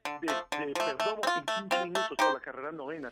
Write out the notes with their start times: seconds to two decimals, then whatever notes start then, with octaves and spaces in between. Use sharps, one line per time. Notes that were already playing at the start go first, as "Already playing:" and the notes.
0.05 D3
0.28 F3 A3
0.52 D3
0.75 F3 A3
1.00 A3
1.23 C4
1.27 F4
1.48 A3
1.71 C4 F4
1.95 A3
2.19 D#4 G4 C5